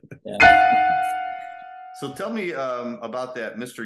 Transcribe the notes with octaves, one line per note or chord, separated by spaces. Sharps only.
F5 F#5 F#6 A6 C7 D#7